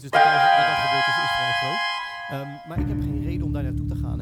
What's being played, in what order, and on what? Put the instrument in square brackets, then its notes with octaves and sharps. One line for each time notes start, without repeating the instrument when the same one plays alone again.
[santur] D#5 F5 G5 [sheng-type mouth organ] G#5 B5 C6
[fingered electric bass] D1 C2 C4 D4